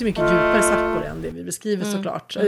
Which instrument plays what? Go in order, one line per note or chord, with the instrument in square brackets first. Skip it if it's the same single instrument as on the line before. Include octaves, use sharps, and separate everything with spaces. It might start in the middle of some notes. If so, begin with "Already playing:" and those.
[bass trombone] A3 [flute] F4 [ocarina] D#5